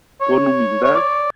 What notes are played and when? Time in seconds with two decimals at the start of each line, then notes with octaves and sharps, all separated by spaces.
0.21 C#5
0.84 C#5
0.95 D5